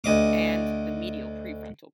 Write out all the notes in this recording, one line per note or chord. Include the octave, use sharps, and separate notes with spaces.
D2 D#5 D6